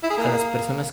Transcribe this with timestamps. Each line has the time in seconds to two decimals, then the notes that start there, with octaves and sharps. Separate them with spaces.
0.03 E4
0.10 G#4
0.17 A#3